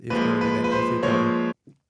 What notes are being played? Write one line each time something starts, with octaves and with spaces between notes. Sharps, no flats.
A#2 F3 G#3 B4
B4
B4
C5
A#2 F3 G#3 C#5